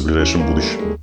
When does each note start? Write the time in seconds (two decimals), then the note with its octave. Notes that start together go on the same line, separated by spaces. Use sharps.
0.19 E3 C#4
0.40 A#3
0.50 G3
0.59 A3
0.79 G#3